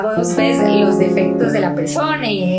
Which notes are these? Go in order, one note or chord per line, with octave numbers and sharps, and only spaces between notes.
F3
C#4
G#3
F#4
F3
C#4
D3